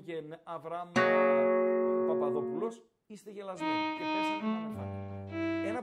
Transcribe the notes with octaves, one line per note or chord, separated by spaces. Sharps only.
F#3 A#3 F#4 G#4
D#4
D#4
A3
G2
E4